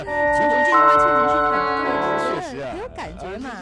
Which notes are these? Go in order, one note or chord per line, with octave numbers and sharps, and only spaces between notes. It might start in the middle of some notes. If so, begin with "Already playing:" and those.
D4 A#5
A#5
D3 F#5 C6 E6
C#4
D2 E4